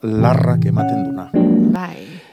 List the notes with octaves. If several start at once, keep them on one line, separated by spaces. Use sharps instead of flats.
A2 C3 E3 G4
C#4 F#5
F3 F#3 G#3 A#3 D4 G4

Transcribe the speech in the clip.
larrak ematen duna. bai.